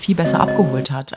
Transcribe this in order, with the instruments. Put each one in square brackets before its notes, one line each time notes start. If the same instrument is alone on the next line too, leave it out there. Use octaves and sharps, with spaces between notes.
[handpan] C#3 G#3 C4 F#4 C#5 [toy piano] D#5
[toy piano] D#5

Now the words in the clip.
viel besser abgeholt hat.